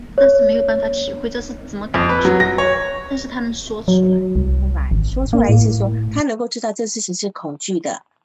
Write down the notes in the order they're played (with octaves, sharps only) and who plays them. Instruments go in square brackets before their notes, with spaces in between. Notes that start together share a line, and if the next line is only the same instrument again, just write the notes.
[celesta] C#5
[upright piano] F2
B4
F#3
A#6
C#5
[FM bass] F#3
C2
G#1
A#3
A2